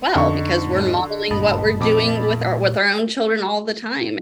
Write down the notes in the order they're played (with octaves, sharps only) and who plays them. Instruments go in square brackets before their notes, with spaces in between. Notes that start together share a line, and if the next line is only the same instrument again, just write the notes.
[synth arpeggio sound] F2 D#4 [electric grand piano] D3 C#6
[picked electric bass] F#1 G2 A#2 [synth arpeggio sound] D#5 A5 B5
[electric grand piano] F2 D6 [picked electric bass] A#2 A3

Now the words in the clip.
well because we're yeah. modeling what we're doing with our with our own children all the time.